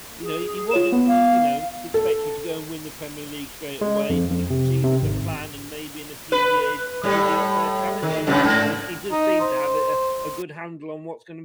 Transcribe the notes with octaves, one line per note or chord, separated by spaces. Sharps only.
G#4
F4 C#5 E7
B3
F5
A4
G#3
F2
F2
C3
C3
G#1
B4
A2 G3
D#3
F#2 A2 C#3
G#2
D#4
C5